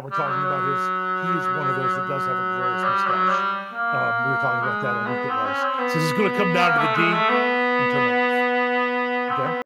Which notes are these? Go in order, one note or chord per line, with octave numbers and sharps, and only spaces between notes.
G3
F#3
F#3
F#3
F#3
G3
F#3
G3
A#3
G#3
G#3
B3
C4
C#4
C4
B3
A#3
A3
G#3
A3
B3
C4
B3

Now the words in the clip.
were talking about his. He is one of those that does have a glorious mustache. Um, we were talking about that on week that was. So this is going to come down to the D and turnovers. Okay.